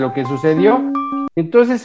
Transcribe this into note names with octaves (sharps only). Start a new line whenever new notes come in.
G5
C6
C#4
D6
C#4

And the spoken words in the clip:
lo que sucedió entonces